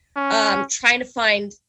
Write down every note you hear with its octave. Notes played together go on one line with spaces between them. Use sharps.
C#4